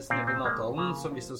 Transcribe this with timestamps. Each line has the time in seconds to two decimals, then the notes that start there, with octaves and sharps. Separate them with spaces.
0.10 A#2 C4
0.27 C4
0.44 F3 G#3 A#3
0.61 C4
0.77 C#3 A#3
1.12 F3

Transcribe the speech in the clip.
signerte den avtalen som visstnok